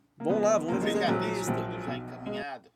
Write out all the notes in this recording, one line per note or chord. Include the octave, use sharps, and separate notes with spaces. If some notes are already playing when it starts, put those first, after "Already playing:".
A#3
C#2 C#3 F3 B3
C#2 C#3 F3 A#3
G#3
G#3
A#1 A#2 F3 F#3
A#1 A#2 F3
B1 B2
B2 G#3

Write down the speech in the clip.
Vão lá, vamos ver a entrevista. tudo já encaminhado?